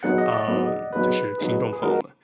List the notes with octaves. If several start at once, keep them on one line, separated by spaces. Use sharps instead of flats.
F#3 B3 D#4 G#4 F#5
D#5
D5
F#3 B3 D#4 G#4
F#3 B3 D#4 G#4 B4
F#3 B3 D#4 G#4
G#4
F3 G#3 D#4 F#4 A#4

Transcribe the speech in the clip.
呃，就是听众朋友们，